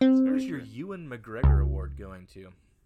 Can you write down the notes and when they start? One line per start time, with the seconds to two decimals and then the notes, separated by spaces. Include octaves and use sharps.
0.01 C4
1.43 C#2